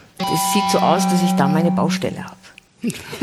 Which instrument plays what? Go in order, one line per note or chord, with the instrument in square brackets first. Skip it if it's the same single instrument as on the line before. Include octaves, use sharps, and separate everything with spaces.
[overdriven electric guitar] F#3 B5 [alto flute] G5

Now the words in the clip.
es sieht so aus, dass ich da meine Baustelle habe.